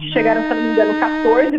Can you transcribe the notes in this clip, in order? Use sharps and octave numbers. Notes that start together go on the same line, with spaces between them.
D#4